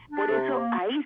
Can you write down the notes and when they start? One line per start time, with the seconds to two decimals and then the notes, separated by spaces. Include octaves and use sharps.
0.11 D4
0.30 C3
0.50 A#3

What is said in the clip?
Por eso ahí